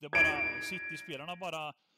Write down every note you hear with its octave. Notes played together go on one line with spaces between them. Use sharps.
G#6 D7